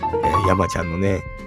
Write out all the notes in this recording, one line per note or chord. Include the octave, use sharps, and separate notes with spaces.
A5
A#4
A5
C#6
C6